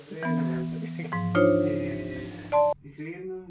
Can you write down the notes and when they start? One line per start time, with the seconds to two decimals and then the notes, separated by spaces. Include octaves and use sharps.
0.23 E3 B3
1.12 G#2 F3
1.35 D4 D#4 F4 C5 C#5
2.52 D5 A5 C6